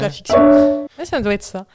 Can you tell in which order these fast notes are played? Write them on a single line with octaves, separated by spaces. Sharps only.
E5 C#5 D4